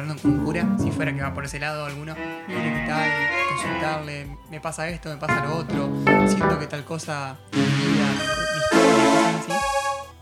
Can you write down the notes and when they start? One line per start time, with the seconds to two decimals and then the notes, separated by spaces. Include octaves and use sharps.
0.25 D#2 C3 D4
0.38 D2
0.62 F1 G3 A#3
0.79 F2 G#2 C#3 E3
0.96 C#3
1.21 F2
2.15 E3
2.48 A#2 D#3
2.90 D4 A#4
3.30 F4 C#5
3.60 F2 E3
5.29 A#2 C#3 F4
5.69 C#3 E3 G#3
6.07 G1 A4
6.19 G2 C3 G#3
6.41 A#1 D#2 E3 G3 G#3
7.52 G#2 C#3
8.16 D#5 G6
8.71 A3 C#4 E4 F4 A4
9.50 C#5 G#5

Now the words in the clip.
hablando con un cura, si fuera que va por ese lado alguno, mire qué tal, consultarle, me pasa esto, me pasa lo otro, siento que tal cosa en mi vida, mi, historia, cosas así.